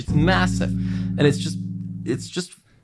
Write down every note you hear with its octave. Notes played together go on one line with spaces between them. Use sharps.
A1 F#3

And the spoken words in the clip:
It's massive. And it's just it's just